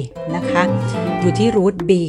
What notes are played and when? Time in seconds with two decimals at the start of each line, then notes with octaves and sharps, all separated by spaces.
0.15 E3 C5
0.29 D5
0.41 G3 C4 D4 C5
0.63 A5
0.67 A#2 A#4 A#5
0.80 A#4 A#5
0.93 F3 A3 D4 A4 A5
1.07 G4 G5
1.20 A#2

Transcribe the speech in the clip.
นะคะ อยู่ที่รูท B